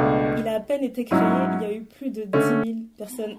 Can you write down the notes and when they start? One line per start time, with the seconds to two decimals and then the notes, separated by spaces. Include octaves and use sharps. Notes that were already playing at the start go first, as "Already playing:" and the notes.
Already playing: C#2 B2 A3 D4
1.11 G#2 F#3 C#4 E4
2.33 D3 A3 C#4